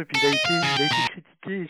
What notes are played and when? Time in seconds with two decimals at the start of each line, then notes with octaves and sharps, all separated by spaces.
0.15 A4
0.33 D#5
0.45 F5
0.62 C#3
0.77 G5
0.91 B2 A#5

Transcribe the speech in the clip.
Et puis il a été, il a été critiqué.